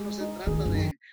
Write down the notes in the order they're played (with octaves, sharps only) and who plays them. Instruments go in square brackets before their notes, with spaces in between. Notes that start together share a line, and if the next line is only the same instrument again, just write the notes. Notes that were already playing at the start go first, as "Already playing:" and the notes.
Already playing: [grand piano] G#3
D#4
[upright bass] D#3 [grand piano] G#4
[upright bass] F#2
[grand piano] D#3